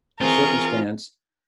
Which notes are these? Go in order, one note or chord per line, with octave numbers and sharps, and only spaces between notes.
E3 C4 F4 G#4 A#4 C#6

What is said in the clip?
circumstance